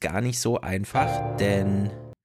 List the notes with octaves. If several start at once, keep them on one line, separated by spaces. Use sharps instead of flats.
D2 A#2 C5 F5 G5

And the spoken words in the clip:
gar nicht so einfach, denn